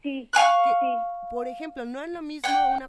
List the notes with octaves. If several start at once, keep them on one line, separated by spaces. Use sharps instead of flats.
F5 G#5 C#6 F#6
F#5 G5